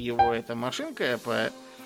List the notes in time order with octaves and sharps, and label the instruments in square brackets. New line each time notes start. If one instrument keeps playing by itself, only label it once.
[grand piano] G5